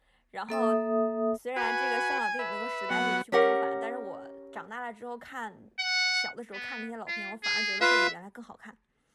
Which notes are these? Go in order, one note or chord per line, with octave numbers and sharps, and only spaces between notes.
A#3 A4 E5 D#6
F#4 B4 G#5
B4 E5
F#3 B3 F#5
C#4 G4 A#4 F#5
F#5
B3
F4
G#4
F4 B4 E5 F5